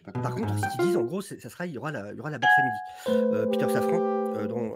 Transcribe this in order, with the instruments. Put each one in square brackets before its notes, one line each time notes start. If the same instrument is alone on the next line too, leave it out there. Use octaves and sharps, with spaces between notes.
[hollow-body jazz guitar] B2
G#2
G5
F4
[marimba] F#5 G#5 G#6
[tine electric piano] A3 B4 C5
[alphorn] G4